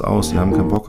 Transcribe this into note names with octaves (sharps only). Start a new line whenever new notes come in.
D#2
D#2
D#3